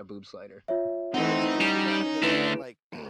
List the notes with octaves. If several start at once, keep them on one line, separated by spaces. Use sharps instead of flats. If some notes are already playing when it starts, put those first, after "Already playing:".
F4 C#5 E5
E3 A3 C4 D#4 F#5
G3 C#4
D3 A3 E4 B4 D7